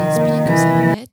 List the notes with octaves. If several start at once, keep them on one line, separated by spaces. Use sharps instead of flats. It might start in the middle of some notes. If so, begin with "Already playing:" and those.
Already playing: C3 D#3 F3
A#3
C3 E3
C3